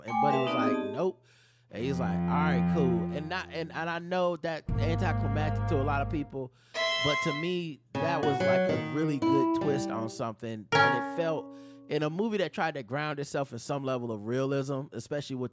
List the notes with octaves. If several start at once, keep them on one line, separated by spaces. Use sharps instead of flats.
A3 G5 G#5 C6 D6
A#4 B4 E5 F5 A5
B3 C4 D#4 F#4 D5
G4 G#4 D#5
A5
F2 F3
G#1 G#2 A#3
E5 C6
C#3
F#4
F#3
D#3
E4
G3
C#4 A#4